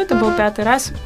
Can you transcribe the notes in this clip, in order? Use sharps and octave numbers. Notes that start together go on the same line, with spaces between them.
F4
F4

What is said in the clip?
это был пятый раз,